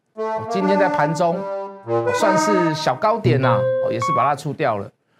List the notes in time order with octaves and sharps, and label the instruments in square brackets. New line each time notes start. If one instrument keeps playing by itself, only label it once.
[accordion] A3
A#3
D4
G3
A#2
B4
D#4
[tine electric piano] B2
C5
C#6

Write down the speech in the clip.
哦，今天在盘中，哦，算是小高点呐，哦，也是把它出掉了。